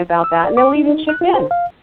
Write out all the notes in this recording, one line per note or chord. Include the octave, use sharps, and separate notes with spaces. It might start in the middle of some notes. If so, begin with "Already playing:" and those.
E6
D5
D6
D#4
D#4
F#6
F4
C5
F5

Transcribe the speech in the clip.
about that and they'll even chip in